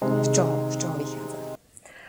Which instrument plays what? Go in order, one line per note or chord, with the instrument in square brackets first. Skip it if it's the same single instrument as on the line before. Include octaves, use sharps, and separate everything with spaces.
[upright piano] C3 D#3 G#3 C4 D#4